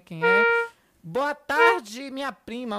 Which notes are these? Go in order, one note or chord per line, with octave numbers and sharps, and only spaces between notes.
A#4
A#4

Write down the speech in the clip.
Quem é? Boa tarde, minha prima.